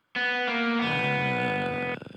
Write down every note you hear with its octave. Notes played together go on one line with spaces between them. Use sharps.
B3
A#3
B3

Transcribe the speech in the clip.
Euh,